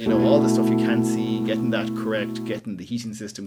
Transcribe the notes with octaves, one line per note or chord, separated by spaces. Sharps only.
B2 A3 E4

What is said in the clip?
you know, all the stuff you can't see, getting that correct, getting the heating system